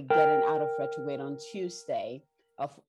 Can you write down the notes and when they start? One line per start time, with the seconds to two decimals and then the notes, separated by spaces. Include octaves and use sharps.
0.10 A#4 G5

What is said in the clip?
getting out of retrograde on Tuesday, of